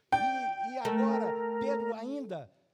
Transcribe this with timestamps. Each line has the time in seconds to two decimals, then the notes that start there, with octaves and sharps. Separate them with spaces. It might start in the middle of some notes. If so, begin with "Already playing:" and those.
0.12 D5 G5
0.85 A3 A#4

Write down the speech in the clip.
E, e agora, Pedro, ainda,